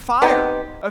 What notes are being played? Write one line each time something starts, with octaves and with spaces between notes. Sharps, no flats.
B3 C4 D#4 G4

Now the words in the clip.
fire a